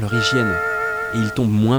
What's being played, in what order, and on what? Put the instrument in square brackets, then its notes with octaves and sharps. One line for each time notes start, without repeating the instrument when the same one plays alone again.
[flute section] A4 D#5 F5 F6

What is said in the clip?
leur hygiène et ils tombent moins